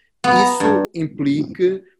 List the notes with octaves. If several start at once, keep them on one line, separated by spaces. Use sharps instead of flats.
B3
A#5
G2